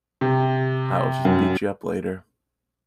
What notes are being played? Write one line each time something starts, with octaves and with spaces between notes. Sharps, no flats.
C3
F#2